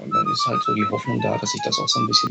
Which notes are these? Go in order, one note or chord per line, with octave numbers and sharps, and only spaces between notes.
E6
D#6
D6
D#6
E6
E6
C6
B5
A5
A#5
B5
G#5
C#6
D6
D#6